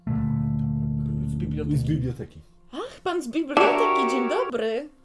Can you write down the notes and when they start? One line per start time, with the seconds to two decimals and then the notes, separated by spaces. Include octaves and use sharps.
0.07 D1 A#2 D3 A3
3.57 D4 F#4 G4 A#4 C#5 E5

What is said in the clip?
Tak. Z biblioteki. Z biblioteki. Ach, pan z biblioteki, dzień dobry.